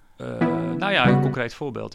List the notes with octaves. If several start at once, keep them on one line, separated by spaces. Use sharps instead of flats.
E3 B3 E4
C#3 G3 B3 F#4